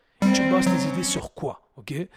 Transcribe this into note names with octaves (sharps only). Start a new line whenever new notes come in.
G3 C4
F#3 C#4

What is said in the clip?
Et tu bases tes idées sur quoi, ok?